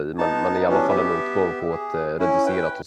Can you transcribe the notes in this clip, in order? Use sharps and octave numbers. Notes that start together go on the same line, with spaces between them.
B3 D#4 A5
B2 E3 G3 B3 C#4 D4
B3 G4 E5
G#4
C#4 E4
B4 G5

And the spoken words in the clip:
i, men, men i alla fall en utgång på ett eh, reducerat hos